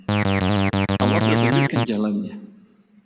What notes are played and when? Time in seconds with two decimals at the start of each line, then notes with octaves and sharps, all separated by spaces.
0.08 G#2
0.25 G2
0.41 F#2
0.49 G#2
0.56 G2
0.73 G2
0.89 G2
1.00 G2
1.05 G#2
1.21 A2
1.36 A#2
1.52 C#3
1.76 A#2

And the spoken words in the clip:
Allah sudah tunjukkan jalannya.